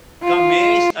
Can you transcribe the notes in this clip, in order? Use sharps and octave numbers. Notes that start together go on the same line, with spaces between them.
F4